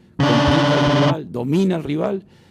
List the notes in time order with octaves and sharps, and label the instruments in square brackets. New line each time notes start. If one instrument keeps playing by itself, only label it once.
[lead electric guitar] C#3 D4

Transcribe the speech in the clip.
complica al rival, domina al rival,